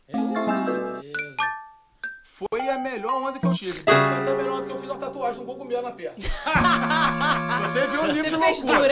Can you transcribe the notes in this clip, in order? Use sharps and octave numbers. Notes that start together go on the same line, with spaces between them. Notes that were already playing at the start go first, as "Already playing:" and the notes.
A3 C4
E4 E5 C#6 F6 A6
G3 C4 E5 G#5 E6 G6
F#4 B4 E6
F#6 D7
A5 D6 G6 A6
G6
G5
C6
F3
C#3 G3 F#4 G#4 E5
E3 A#3 F4 C#5 D6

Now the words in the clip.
Ei, que beleza. Foi a melhor onda que eu tive. Tanto foi tão a melhor onda que eu fiz uma tatuagem de um cogumelo na perna. Você viu o livro Você de fez loucura.